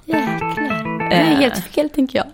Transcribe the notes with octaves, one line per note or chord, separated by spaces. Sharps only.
A3 A4
E3 G4
E3 A4
A3 A4
A3 E5
E3 B4
E3 A4
A3 A4